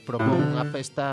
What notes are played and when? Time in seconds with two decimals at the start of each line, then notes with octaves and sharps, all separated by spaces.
0.19 A2
0.26 C3
0.32 F3
0.39 D3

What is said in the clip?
propón unha festa